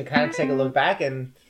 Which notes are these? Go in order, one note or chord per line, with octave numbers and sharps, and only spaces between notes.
B3
E4
B4
C4